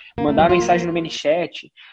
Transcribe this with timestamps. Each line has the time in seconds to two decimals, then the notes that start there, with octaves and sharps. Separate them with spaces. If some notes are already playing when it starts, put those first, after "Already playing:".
0.18 A#3
0.28 A3
0.39 F#3
0.49 F4
0.60 A#3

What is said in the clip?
mandar mensagem no ManyChat,